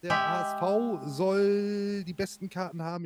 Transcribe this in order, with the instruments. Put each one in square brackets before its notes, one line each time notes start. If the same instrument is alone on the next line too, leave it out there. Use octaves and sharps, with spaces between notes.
[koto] G#3 G4 E5